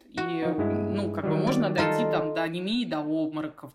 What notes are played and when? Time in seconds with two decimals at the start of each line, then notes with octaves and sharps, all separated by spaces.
0.17 F#4
0.43 F3 D#4
0.58 G2 G#3 E4
1.24 D#3 F#3 G3
1.47 D5
1.78 D#4 F4 A4